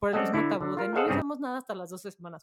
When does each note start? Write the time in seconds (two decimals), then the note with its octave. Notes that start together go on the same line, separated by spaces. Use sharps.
0.13 G3 C4 C#4 A4 D#5 F#5
0.34 D3 E4
0.61 D3
0.77 F4 A#4
0.96 G#4 A4 C5 D#5 F5 F#5
1.08 G2 C#3 G3 C4 G#4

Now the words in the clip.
por el mismo tabú de no avisamos nada hasta las dos semanas.